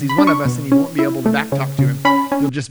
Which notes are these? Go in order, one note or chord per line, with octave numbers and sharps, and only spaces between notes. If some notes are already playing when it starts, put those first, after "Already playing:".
Already playing: D3
B5
D4
C#6
B2
C#4
E4
A3
C#3
C#3
C#4 B5
C#4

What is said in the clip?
he's one of us and he won't be able to backtalk to him. You'll just